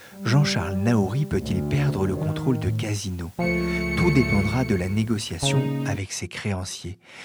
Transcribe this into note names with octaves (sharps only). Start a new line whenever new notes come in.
G3
D2
D#3
A2
C#2 F3 A3 C#7
A#2 C#3 D#4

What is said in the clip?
Jean-Charles Naouri peut-il perdre le contrôle de Casino? Tout dépendra de la négociation avec ses créanciers.